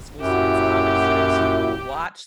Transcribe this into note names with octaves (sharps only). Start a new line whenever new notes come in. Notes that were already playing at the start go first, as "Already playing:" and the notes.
F#2 A#2 F#3 E4 G4